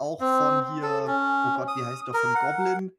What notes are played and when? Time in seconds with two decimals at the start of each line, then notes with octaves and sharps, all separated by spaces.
0.20 C4
0.83 A4
1.07 C#4
1.68 D#6
2.14 A#4
2.35 F#5